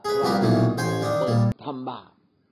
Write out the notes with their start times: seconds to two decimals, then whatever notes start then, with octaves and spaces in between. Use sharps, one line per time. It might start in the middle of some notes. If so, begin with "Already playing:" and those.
0.05 G#4 B4
0.23 C2 F3 G4 A#4 B4
0.41 B1 A#2 D#3 E3
0.78 A1 C5 G5 G#5
1.01 D#3 D4 D#4
1.27 A#2 G3